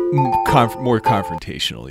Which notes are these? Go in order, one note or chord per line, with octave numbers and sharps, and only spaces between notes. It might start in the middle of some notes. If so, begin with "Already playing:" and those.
Already playing: F4 A4 C5
A5
G5
A5
E4 A4 C5 A#5
D4 A4 C5 A5